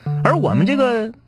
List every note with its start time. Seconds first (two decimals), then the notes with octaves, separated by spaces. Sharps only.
0.06 D3
0.28 D3
0.51 G3
0.73 G#3